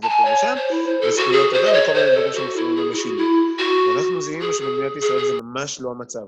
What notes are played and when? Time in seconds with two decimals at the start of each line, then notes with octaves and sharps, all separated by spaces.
0.02 A5
0.09 G#5
0.25 C#5
0.40 C#5
0.56 C5
0.71 E4
0.86 C5
1.01 A4
1.17 F#4
1.32 G#4
1.53 C5
1.65 D#5
1.73 C#5
1.94 C5
2.15 A4
2.35 F#4
2.56 E4
2.76 G#4
2.92 E4
2.96 F#4
3.17 E4
3.59 F#4
4.41 G#4
4.61 G#4
5.02 G#4
5.17 G#4